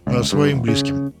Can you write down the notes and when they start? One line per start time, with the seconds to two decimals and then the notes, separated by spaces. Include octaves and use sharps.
0.07 C#2
0.32 G2
0.52 E1
0.68 C#3